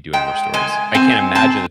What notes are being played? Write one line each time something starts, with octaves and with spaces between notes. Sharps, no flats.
G#3 G5
G#3 G#5
C4 G#5
C4 A5